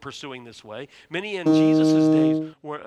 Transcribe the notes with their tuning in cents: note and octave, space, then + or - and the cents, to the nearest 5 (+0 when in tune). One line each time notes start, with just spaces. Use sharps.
D#3 +10